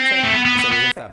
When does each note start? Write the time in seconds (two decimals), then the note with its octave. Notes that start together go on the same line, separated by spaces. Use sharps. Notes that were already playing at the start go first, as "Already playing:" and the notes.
Already playing: C4
0.23 A3
0.32 B3
0.45 B3
0.59 B3
0.72 B3